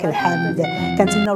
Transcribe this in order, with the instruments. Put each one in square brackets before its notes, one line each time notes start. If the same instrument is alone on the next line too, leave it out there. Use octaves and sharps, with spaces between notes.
[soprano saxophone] G#5
[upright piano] C3 [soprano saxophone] G5
[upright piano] E3
[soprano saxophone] F#5
[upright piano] F2
[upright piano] G#3 [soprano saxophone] F5